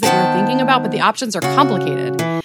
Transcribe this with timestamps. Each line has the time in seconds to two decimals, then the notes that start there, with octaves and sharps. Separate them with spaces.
0.03 D#3 B3 C5 G5 A5
1.42 C#3 F#4
2.19 E3